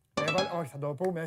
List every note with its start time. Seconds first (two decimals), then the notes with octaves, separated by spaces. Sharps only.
0.17 D5
0.28 E5
0.38 G#5